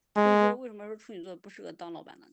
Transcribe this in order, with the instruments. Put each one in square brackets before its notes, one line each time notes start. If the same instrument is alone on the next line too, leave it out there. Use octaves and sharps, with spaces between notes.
[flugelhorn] G#3